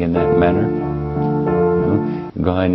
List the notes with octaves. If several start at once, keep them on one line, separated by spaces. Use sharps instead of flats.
D2 F4 A4
D3 F3 A3
D2
D3 F3 A3
F2 F4 A4
D3 F3 A3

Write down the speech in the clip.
in that manner. You know, gone